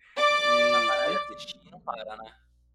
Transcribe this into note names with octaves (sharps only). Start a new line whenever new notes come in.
D5 D6